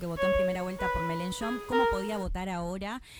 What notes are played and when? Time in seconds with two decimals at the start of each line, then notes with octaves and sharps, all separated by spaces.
0.17 C#5
0.79 B4
1.41 G#4
1.72 A#4